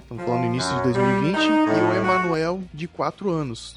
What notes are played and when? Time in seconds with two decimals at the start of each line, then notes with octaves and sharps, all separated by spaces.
0.18 F3
0.57 F#2
0.94 G3
1.34 D#4
1.66 A2
2.03 F#4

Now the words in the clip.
Estamos falando início de 2020, e o Emanuel de 4 anos.